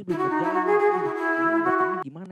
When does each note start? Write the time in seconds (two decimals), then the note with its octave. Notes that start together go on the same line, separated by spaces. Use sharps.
0.09 E4
0.18 F#4
0.29 D#4
0.42 E4
0.54 F#4
0.66 G#4
0.79 G#4
0.92 F#4
1.03 E4
1.15 E4
1.64 F#4
1.78 F#4